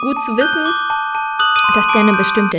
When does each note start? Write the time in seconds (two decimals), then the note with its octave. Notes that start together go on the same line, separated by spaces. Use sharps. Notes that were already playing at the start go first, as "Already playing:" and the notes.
Already playing: D6 D#6 D#7
0.16 A5
0.41 F#6 G6 G7
0.66 D6
0.90 A5
1.15 A5
1.39 D#6 F#6 F#7
1.56 D#6 D#7
1.64 C6
1.72 D#6 D#7
1.89 A5 D6 D7
2.14 G6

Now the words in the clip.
gut zu wissen, dass der eine bestimmte